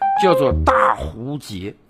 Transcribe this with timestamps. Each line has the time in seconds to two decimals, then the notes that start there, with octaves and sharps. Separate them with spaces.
0.02 G5
0.17 G#5
0.32 C5
0.51 D#2
0.69 C5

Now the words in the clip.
叫做大壶节。